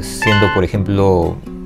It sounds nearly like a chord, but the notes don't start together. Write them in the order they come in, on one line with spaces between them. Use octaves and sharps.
A5 C6 F#6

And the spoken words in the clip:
siendo por ejemplo